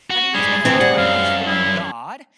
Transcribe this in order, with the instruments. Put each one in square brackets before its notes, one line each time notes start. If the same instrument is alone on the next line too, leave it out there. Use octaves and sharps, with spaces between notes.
[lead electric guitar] F#4
[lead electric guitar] G#2 G3 [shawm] G#4
[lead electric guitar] D2 F3 [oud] E3 C4
[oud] G3 [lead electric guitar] F#5
[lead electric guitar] F#2 [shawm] F5
[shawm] E4